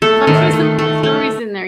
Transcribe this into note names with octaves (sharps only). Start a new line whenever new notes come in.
A3 A4
D#3
A3
A3
A3